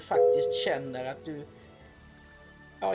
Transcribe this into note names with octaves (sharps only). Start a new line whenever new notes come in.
G#4 B4 F5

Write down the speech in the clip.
faktiskt känner att du ja,